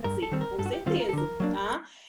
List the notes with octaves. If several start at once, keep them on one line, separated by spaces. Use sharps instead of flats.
G2 A#4
A4
D#3 G3 C4
A#4
G2 A4
F#4
G4
D#3 G3 C4 F4
A#4
A4
D3 A#4
F#3 A#3 D4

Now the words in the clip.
fazer, com certeza, tá?